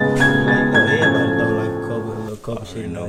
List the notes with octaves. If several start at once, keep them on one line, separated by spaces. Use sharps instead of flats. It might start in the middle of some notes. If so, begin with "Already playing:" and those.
Already playing: C#3 G#3 B3 A6
C#3 G#6
G#3 B3 A6
A2 G#6
A6
F3 A3 C#4 G#6